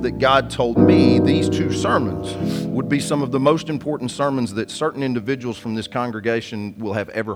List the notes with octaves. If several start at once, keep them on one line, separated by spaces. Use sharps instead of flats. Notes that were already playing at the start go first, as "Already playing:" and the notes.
Already playing: C2 A#2 F3 D4
G2 D#3 F#3 B3 D#4
C3 E3 G#3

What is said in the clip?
that God told me these two sermons would be some of the most important sermons that certain individuals from this congregation will have ever